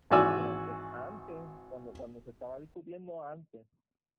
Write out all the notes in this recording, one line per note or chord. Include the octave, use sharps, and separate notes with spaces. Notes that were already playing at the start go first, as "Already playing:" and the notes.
G#1 E3 F#4 D5 G#5 E6